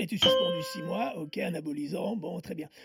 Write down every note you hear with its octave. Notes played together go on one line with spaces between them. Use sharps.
C5 F#7 G7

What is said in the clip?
Il a été suspendu six mois, ok, anabolisant, bon, très bien.